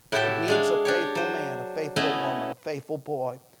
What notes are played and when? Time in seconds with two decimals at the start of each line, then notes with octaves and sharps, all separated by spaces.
0.12 A2 E4 F#4 G4 A4 G5
0.48 G#3 D4 F5
0.85 D4 G4 C#5
1.15 F#3 C5
1.96 A3 B3 C#4 E4 F#4 D#5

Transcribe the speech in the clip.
It needs a faithful man, a faithful woman, a faithful boy,